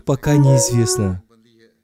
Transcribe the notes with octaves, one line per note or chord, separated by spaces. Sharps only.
D4 A#5
E4 B4 C#5 A#5
F#4